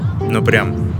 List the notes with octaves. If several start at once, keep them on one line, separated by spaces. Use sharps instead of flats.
D#2 C#3 E3 A3 G4
F#2 D3 F#3 A3 F4